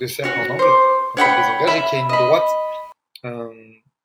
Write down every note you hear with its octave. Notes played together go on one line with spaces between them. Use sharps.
F#4 C#5
C5 D6
C#5 F#5 G5 B5
E5 B5
D#5 B5